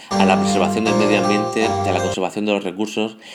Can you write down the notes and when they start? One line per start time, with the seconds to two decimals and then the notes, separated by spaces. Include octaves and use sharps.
0.11 G2 D3 G3 A#3 G4
0.48 F4
0.86 A#2 F3 A#3 F4
0.99 D4
1.11 F4
1.24 G4
1.61 G2 G3 A#3
1.98 C5